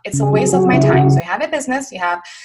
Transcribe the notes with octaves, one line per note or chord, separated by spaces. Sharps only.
C#3
G#4
F#3
F#3 F#4
C#3 E4
G#4
C#3 F#4